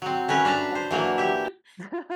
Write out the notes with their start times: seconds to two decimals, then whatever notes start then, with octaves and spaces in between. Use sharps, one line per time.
0.02 F#3 C4
0.28 A3 C#4 A#4 B4
0.45 D4 B4 A5 A#5
0.75 C5
0.91 E3 F#3 A#3 D4
1.18 G4 E5